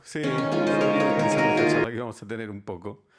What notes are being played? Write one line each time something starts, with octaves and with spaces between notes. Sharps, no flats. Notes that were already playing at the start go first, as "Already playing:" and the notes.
D#3 C#4
C#4
G#3 C#4 F4
C5 D#5
G#3 A#4 C#5
A#4 C#5
D#3
A#4 C#5
G#4
A#3 F#4 A#4
F4 G#4
D#3